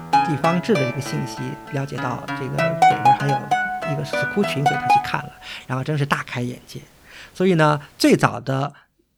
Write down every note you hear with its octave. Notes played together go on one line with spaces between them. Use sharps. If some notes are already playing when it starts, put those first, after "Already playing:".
Already playing: E2
C#3 G#5
C#3 E5
A2 D5
A2
A2
A3
C#3
C#3
E3 E5
F#5
G#2
G#5
G#3
G#5
G#3 F#5
G#2 E5
B3 D5
E2 E5
F#5
B3
G#5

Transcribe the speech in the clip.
地方志的这个信息了解到这个北边还有一个石窟群，所以他去看了，然后真是大开眼界。所以呢，最早的